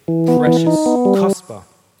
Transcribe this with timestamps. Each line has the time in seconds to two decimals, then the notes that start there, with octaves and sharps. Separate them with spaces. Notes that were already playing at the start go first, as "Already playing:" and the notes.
0.08 E3
0.28 B3
0.47 E3
0.67 D#4
0.86 B3
1.05 G3